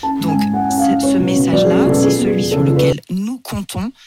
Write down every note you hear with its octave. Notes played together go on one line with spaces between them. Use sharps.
C#4 A5
G#2
G#5
G#2
G#3 F#5
C#4
F5
G#2
C#4 C#5
B2
C#5
B2
F#3 D5
G#4
C#4
G#4
B2 A4
F3 G#4
B3
G#4
F2
C#3 A4
F3
B4